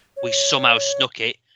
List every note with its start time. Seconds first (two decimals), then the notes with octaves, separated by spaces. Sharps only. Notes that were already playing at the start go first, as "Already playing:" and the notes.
0.17 C#5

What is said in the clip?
we somehow snuck it